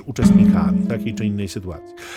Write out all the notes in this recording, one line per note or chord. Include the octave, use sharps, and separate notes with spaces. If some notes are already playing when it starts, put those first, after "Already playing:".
F#3 G#3